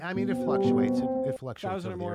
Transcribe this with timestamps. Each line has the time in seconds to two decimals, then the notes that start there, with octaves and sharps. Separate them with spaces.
0.15 B2
0.30 C4
0.47 G3
0.64 B2
0.81 C4
0.97 C4
1.15 C4